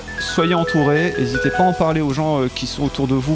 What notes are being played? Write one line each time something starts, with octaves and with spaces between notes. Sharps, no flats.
A6
G#6
F#6
G#4 E6
E6
B4
A6
F#5 A6
G#4 A6
G#4 G#6
B4 F#6
G#6
F#5 F#6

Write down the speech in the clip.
Soyez entourés, n'hésitez pas à en parler aux gens euh, qui sont autour de vous